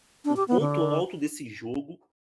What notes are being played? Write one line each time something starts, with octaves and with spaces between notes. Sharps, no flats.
D4
G4
B3
D3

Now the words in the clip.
o ponto alto desse jogo